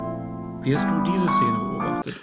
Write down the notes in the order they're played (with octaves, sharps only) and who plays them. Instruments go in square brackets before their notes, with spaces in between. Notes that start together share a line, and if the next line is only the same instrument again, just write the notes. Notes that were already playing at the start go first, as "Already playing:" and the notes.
Already playing: [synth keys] A#2 F3 A3 C4 E4 [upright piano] C6
[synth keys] E3 G3 B3 E4 G4
[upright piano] C#6
[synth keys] F3 A#3 D4 F4 [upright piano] D6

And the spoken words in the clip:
Wie hast du diese Szene beobachtet?